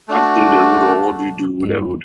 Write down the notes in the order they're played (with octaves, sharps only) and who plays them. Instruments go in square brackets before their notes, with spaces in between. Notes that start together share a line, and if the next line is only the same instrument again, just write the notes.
[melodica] A3 D4 F#4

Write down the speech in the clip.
Cut through the road, or what do you do with the road?